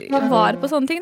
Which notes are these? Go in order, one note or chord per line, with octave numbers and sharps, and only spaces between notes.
C#4
A3
F3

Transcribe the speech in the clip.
var på sånne ting.